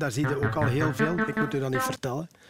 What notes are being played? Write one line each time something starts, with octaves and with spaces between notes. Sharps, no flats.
C3
A2
A2
C3
A3
A3
A3
C4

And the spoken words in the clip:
Daar zie je ook al heel veel. Ik moet u dat niet vertellen.